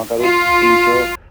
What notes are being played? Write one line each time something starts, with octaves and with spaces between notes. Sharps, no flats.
F4